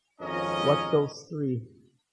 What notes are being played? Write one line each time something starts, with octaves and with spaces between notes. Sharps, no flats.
G#1 F2 C#4 A#4 D#5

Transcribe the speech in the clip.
what those three